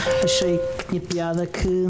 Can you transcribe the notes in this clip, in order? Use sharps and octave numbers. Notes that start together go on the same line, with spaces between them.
C5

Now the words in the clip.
achei que tinha piada que,